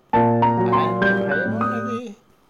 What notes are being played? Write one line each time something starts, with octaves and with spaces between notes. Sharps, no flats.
A#2 A5
A#5
F#3
C6
G3 G6
F#6
A2
D#6